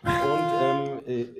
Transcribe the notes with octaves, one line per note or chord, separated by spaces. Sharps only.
F4